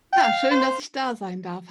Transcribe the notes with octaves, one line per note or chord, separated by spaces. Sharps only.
G5
F5
C5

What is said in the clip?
Ja, schön, dass ich da sein darf.